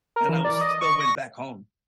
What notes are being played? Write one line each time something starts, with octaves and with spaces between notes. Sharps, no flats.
A#4
E3
D5
D#5
C#6
A#6